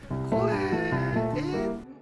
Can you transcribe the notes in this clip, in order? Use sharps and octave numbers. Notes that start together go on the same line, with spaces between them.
C2
A#2 A3
G2
E3 A3
C2
A#2 A3
D3
G3 A#3 E4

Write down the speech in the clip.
これえー